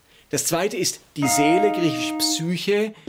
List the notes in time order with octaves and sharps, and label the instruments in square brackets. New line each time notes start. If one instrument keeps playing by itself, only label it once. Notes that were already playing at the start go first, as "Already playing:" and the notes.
[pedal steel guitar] D#4 F5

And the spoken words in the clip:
Das zweite ist die Seele, griechisch Psyche,